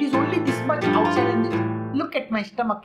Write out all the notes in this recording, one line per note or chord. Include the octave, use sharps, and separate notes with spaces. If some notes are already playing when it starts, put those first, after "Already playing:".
Already playing: A3 G4
A2 E3 G3 A4
A#2 F3 A3
G2 F3 A3 G4
E4
F4
A2 F3 A3 G4
A2 E3 G3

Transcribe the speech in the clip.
is only this much outside and this. Look at my stomach.